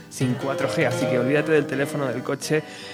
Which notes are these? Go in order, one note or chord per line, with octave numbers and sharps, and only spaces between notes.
C#3
F3
D#3
D#3
F3
D#3